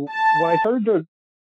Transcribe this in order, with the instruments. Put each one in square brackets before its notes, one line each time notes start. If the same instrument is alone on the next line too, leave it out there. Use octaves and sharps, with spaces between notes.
[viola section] A5